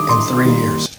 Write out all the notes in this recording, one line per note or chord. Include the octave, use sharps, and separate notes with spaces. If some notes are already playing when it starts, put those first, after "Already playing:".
Already playing: D#3 G3 D4 D6 D#6
C6
D#3 G3 A#3